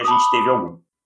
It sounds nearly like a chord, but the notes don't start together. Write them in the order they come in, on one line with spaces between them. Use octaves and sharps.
D6 D#6 A5 B5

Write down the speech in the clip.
a gente teve algum.